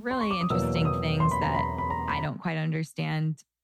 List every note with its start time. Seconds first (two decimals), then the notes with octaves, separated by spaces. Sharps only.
0.11 C6
0.21 C#6
0.31 D6
0.41 D#6
0.50 E2 B2 F#3 A#3 E6
0.76 E6
0.85 D#6
1.20 C6
1.31 B5
1.42 A#5
1.55 B5
1.78 B5
1.90 A#5
2.08 B5